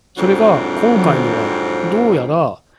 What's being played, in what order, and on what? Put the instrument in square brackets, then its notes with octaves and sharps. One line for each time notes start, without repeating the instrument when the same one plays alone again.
[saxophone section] F2 G#2 C3 F#3 D4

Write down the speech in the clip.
それが今回のはどうやら